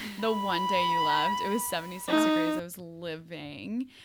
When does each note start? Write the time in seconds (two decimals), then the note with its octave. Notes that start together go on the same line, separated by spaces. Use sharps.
0.23 B5
2.08 D#4